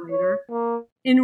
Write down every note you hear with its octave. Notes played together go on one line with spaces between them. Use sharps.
C#5
A#3